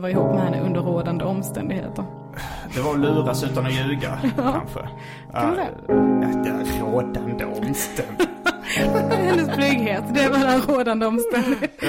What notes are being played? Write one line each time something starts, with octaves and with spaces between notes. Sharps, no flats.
C3 D#3 G#3 C#4 E4
C3 D#3 G#3
B2 G#3 C4 D#4
G#2 D#3 G#3 C#4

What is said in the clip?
vara ihop med henne under rådande omständigheter. Det var att luras utan att ljuga, kanske. Kan? Ja, det är rådande omständigheter. Hennes blyghet, det var den rådande omständigheten.